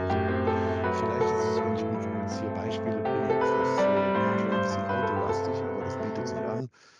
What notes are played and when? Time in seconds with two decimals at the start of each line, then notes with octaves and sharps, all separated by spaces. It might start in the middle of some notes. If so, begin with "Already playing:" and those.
Already playing: F#2
0.10 A2 G4
0.28 C4
0.47 C4 A4
0.66 A3
0.84 F#3 B4
1.03 A3
1.21 F#3 A4
1.39 A2
1.46 B4
1.57 G2 A4
1.76 E3
1.94 G3
2.13 G2
2.31 C4
2.50 A3
2.68 A3
2.86 A3
3.05 C3 G4
3.23 C3
3.30 A4
3.41 C3 B4
3.60 C3
3.78 G3 D5
3.96 G3
4.15 A2 C5
4.33 G3
4.52 G2 C5
4.70 G2
4.89 G2 B4
5.03 G2 A4
5.16 G4
5.25 C3 A4
5.45 C3
5.62 B3
5.81 C3
6.00 A3
6.17 B2
6.36 A3